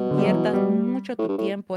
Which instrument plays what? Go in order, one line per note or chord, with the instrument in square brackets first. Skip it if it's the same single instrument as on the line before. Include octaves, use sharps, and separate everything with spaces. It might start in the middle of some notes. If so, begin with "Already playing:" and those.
Already playing: [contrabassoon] B2
[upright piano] D3
G3
F#3
E3
G3
[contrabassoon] A2
G2
A2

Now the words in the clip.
inviertas mucho tu tiempo